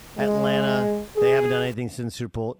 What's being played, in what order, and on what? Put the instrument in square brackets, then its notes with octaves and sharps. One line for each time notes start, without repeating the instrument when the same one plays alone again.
[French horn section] G#3
G#4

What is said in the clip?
Atlanta, they haven't done anything since Super Bowl.